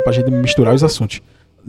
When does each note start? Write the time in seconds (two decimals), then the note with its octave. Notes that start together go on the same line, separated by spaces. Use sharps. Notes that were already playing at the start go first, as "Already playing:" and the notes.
Already playing: C5
0.31 C#5
0.45 D5
0.59 G#4
0.65 A#4
0.70 A4
0.79 A#4